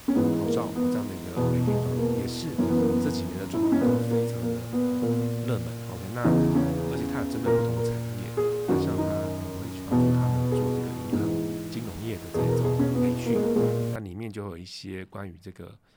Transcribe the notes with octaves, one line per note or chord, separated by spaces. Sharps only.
C#4
G#2 E3 B3
A#3
B3
E2 B2 B3
G#3
A#3
F#2 E3 C#4
B3
A#3
B3
E4
D#4
C#4
A#2 B3
A#3
A#3
B3
A#2
E2 C#3 E3 D#4
C#4
A#2 A#4
A#4
G#4
F#2 D#3 F#4
D#4
E2 B2
G#4
G#2 E3
E2 B2 G#4
A#4
G#4
C#4
B3
A#3
G#3
A#3
A#2 G#3